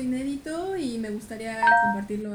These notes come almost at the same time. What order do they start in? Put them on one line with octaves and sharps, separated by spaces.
A#5 G6 F5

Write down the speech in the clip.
inédito y me gustaría compartirlo